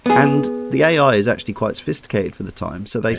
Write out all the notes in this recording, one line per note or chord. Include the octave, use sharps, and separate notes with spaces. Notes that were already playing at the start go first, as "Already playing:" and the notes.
B3 G#4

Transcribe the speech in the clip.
And the AI is actually quite sophisticated for the time, so they yeah.